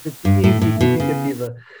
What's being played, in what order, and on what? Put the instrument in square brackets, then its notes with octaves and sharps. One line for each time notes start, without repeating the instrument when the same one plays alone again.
[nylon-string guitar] G2
A2
A2
B2
C#3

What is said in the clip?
insignificativa